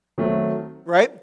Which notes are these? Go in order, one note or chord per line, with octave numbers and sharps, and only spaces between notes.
D#3 F#3 A3 C4